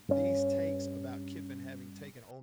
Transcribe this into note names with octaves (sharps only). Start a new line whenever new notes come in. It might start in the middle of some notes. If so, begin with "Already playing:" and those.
G2 C#4